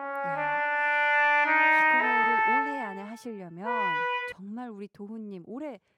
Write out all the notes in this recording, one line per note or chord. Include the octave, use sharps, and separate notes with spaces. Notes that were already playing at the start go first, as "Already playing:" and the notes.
Already playing: C#4
D4
D#4
A4
B4